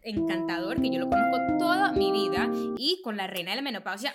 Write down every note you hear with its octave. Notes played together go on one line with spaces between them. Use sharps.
E4
C4
F5
D#4
G4
A#3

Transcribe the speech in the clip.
encantador, que yo lo conozco toda mi vida, y con la reina de la menopausia,